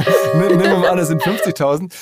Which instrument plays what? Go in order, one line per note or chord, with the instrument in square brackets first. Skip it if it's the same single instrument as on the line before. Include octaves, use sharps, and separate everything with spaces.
[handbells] G4 C#5 D#5